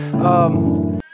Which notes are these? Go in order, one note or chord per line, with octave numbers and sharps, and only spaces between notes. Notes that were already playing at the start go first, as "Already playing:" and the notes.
Already playing: D3
A2 C#3
E3
F#2
D4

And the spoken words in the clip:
Um,